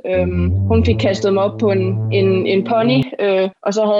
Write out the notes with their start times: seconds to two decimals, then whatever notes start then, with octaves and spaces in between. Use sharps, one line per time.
0.14 F2
0.33 F2
0.52 G2
0.71 F2
0.90 A2
2.42 A#2
2.81 C#3